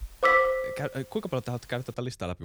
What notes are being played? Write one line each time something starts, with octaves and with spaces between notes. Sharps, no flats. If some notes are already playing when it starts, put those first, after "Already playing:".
C5 D6 E6 B6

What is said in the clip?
Käy, kuinka paljon te haluatte käydä tätä listaa läpi?